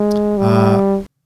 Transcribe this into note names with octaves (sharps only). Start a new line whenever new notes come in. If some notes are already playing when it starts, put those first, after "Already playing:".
Already playing: G#3
G3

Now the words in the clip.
ää,